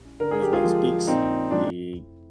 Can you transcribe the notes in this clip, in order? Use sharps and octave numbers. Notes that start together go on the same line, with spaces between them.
D3 A#4
G#4
G4
F4 G#4
F3 G#3
A#2 C4 D#4
F3 G#3 D4